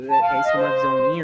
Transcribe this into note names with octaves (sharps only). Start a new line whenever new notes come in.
A5
F5
F5
D#5
C5